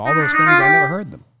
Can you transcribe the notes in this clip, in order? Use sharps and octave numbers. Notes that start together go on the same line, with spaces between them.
D#4
D4
D#4
F4
G4